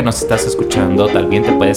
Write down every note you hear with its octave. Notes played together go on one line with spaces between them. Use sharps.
A#4
G4
F4
C4
G#4
F4
G#4
C#4